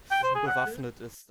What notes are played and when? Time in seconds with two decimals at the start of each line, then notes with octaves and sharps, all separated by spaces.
0.11 G5
0.23 C5
0.35 G#4
0.47 F#5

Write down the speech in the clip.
ist bewaffnet ist.